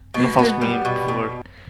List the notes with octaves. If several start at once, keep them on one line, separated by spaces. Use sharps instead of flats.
B2
B3
G3
B2
B2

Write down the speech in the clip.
Não fales comigo, por favor.